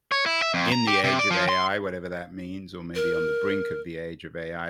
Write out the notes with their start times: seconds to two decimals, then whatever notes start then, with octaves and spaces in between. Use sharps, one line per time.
0.12 C#5
0.26 E4
0.42 E5
0.54 F2
0.72 A#5
0.87 G4
1.04 C3
1.19 D5
1.30 F3
1.49 C6
2.95 A#4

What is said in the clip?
in the age of AI, whatever that means, or maybe on the brink of the age of AI.